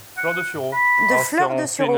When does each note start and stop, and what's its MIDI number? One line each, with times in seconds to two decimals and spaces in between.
0.17 0.53 78
0.73 1.25 83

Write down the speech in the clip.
Fleur de sureau. De Alors, fleurs de sureau.